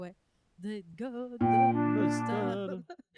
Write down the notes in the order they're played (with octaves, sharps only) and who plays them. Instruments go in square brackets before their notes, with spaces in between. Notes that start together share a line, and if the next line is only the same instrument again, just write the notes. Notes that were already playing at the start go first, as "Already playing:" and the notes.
[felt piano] A#2 [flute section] G5
[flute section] D4